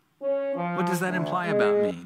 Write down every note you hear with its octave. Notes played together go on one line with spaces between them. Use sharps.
C#4
F3
D2
G#3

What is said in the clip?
What does that imply about me?